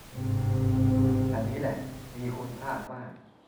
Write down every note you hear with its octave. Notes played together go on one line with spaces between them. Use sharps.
G1 G#2 C3